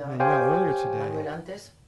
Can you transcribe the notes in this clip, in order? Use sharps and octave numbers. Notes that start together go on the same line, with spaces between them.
G4 C5 C#5 F5 G5 G#5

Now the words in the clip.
a Manuel antes